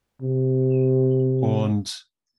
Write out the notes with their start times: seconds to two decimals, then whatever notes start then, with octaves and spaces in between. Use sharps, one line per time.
0.22 C3